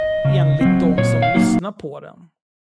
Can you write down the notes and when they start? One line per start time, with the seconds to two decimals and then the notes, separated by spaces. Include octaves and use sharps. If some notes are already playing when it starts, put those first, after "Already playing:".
Already playing: D#5
0.25 C#3
0.61 F#3 C4
0.98 A#2 C#5
1.22 F5
1.35 F#3 A#3 D#4